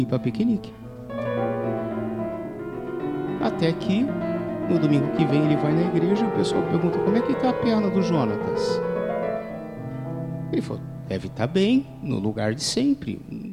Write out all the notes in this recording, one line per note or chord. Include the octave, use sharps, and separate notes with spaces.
A2
A2
A3
B2
A#2 C#5
D5
B4 C#5
G#3 F4 G4
A2 E4 F#4
E4 F#4
A2 D#4 F4
F#3 E4
E4
C#3
F4
B3 F#4
F4
D3 F#4
F4
G3 F#4
D#4 F4
G3
A2 D#4
F3 D#4 F4
E4
A2 D#4 F4
D#4
A2 E4
D#4 F4
A#3 D#4 F4
E4 F#4
G3 F4 G4
D#4 F4
A#3 E4 F#4
F4 G4
D#3 F#4 G#4
F#4 G#4
C#3
A#4
G4 A4
F#3
F#4 G#4
E3 F4 G4
F4 G4
E3 F#4 G#4
G#4 A#4
G3 A4 B4
A#4 C5
D#3 B4 C#5
B4 C#5
A2 A#4 C5
A#4 C5
A2
A4 B4
C#3 G#4 A#4
G#4 A#4
F#3 G#4 A#4
A4 B4
F3 A4 B4
B4 C#5
A3 C#5 D#5
D#5 F5
A3 D5 E5
D#3
C3
E3